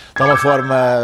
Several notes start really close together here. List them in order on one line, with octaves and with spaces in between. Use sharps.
G#6 D6 C#7 E6 G6